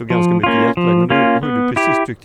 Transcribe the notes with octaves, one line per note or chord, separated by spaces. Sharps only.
F3
A#3 C#4 F4
F3
A#3 C#4 F4
B3
E4 G4